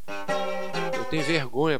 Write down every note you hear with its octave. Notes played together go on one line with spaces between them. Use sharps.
G2
F#3 C4 A#4
E3 G#3 G4
B3
C4 A4 C#5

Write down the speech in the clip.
Eu tenho vergonha,